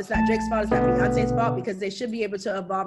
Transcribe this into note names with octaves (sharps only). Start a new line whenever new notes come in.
A#1 A3 A5
B2 D3 B3